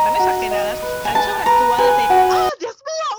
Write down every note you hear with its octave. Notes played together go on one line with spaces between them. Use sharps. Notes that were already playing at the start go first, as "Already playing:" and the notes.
Already playing: D#5 A#5
F#4
D#5
B4
G#5
B4 A5
B4 A#5
B4 G#5
F#4